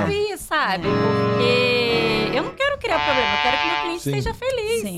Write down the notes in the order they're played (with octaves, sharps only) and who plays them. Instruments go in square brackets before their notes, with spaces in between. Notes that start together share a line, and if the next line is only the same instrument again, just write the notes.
[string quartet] F#2 A#2 C#3 G#3 D5 E6
D2 E3 F#3 A#4 E5
[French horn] D3